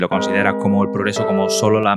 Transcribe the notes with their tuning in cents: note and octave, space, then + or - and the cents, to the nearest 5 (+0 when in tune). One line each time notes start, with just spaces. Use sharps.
G#3 +0 C4 -5 A#4 +45
G3 +0 A4 +0 E5 -20